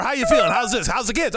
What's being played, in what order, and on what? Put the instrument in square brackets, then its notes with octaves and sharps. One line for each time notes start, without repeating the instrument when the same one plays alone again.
[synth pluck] E5
D#5
E5
D#6
F#5